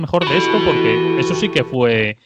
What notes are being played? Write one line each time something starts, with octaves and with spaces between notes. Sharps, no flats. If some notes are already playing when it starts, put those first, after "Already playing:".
E3 F#4 G4 A4 B5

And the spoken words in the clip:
mejor de esto porque eso sí que fue